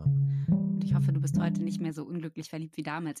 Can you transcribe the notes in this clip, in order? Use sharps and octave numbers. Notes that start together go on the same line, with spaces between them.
C#3
E3 G3
C#3
E3 G3 D4